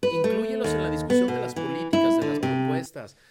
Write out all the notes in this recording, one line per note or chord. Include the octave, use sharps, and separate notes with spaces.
B4
A3
D#2
B3
B2
E3
E4
D3
C3